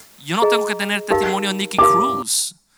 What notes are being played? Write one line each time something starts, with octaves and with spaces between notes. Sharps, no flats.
G#4 D#5 A#5
D#4 G4 A#4 F5
D#4 G4 A#4 F5 D6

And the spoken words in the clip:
Yo no tengo que tener testimonio de Nicky Cruz,